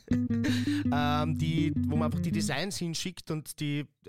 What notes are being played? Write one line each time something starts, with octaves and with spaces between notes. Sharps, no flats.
G#2 B3
G#2 A#3
G#2 B3
G#2 D4
F#2 B3
F#2
D3
D3
F#2 D4
F#2 B3
D3 A#3
D3 F3
G#2 G#3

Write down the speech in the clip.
ähm, die, wo man einfach die Designs hinschickt und die,